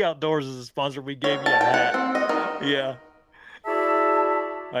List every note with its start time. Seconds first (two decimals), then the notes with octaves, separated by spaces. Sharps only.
1.24 C#5
1.46 A5
1.61 G5
1.74 F#5
1.94 C4
2.15 D#5
2.29 D#3
3.65 E4 F#4 G#4 D5 E5 A5